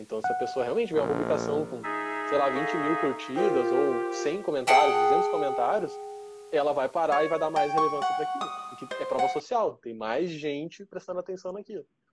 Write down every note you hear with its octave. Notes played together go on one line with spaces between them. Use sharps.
F#5
A#1
D#4 G#4 E5 E6 A6
A4 F5 C#6 A#6
F4 G4 A#4 C5 G5
G#4 F#5 G5 A5
C#5
G5
C#6
F#5
D#6
C5
F#5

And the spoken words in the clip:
Então, se a pessoa realmente vê uma publicação com, sei lá, 20 mil curtidas ou 100 comentários, 200 comentários, ela vai parar e vai dar mais relevância para aquilo. Porque é prova social, tem mais gente prestando atenção naquilo.